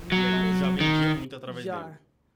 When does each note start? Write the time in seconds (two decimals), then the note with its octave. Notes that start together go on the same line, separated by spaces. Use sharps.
0.12 F#3
0.80 D#3